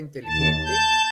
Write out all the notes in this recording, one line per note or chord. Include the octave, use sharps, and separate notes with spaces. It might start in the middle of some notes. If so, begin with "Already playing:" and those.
D#2 A5
A5 G6